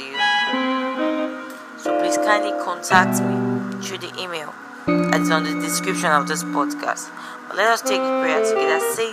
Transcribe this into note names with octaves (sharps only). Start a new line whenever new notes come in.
G#5 B5
C4
C4 D#4
D#4 F4 A4 C5 D5 F5
B2 G3 F#4 G4 D5 E5
F3 D4 D#6 C#7
C4
A3
G4
A#4